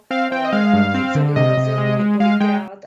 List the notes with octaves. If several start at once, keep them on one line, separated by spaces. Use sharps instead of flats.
C4 F5
C4 G5
D#5
G#3 F5
G2
C4
D3
C3 D#5
C3
G#3
G#3
G#3 F5
G#3 G5